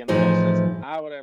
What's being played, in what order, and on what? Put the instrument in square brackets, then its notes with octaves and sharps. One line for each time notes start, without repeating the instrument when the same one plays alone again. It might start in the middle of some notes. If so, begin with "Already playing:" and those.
[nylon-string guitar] A2 E3 F3 D#4 G#4 C5